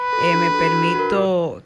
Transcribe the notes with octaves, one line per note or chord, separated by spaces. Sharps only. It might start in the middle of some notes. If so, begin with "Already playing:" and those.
Already playing: B4
F#4 A4
D4
F#4 A4
D4
F#4 A#4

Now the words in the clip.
eh, me permito